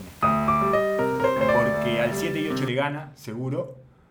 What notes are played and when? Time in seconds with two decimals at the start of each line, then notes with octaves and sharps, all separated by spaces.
0.22 D2 D#6
0.48 D6
0.61 G3
0.73 D#5
0.98 C3 A#4
1.20 A#4
1.24 C5
1.36 D2 C5
1.49 D5
1.74 D2
2.12 G3
2.50 C3